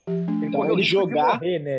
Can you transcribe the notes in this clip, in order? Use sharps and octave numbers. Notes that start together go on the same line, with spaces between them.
F3 G4
A3 D4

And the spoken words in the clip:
Ele então, correu ele jogar, morrer, né?